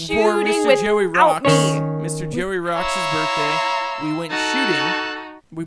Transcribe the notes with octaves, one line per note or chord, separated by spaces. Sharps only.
G#4
D#3 C#4 C#5
E4 C#5 F5 A#5 C6 E6
D#4 F#4 A4 A5 F#6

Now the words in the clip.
shooting Mr. Joey Rocks. me. Mr. Joey Rocks' birthday. We went shooting. We